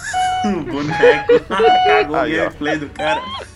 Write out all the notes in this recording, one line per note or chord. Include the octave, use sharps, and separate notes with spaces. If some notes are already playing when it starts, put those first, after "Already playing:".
F#5
G#5
F#5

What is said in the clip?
O boneco. Cagou o gameplay do cara.